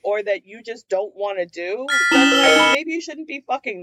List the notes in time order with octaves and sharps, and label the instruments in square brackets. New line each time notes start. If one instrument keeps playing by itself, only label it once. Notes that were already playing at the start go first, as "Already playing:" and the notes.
[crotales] F6 A6 B6
[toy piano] C#4 E4 [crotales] D#6 E7 G7
[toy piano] B4 [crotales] E6 G7
[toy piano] A#4 D#5 G5 [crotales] F6 G#6 C#7
[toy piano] D#4 B5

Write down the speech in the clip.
or that you just don't want to do, then like maybe you shouldn't be fucking